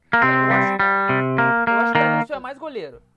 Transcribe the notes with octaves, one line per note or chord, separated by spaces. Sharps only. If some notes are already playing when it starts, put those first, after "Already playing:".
A#3
C3 C4
G3
G3
C3
A#3
A#3
D#3 A#3